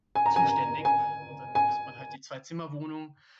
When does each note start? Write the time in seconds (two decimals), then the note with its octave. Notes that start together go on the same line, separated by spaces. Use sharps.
0.15 G#5
0.26 A#5
0.36 G#5
0.85 G#5
1.55 G#5